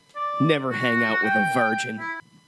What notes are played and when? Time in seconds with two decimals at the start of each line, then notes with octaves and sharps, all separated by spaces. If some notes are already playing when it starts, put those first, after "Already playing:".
0.16 D5
0.69 F#4
1.24 G5
1.99 E4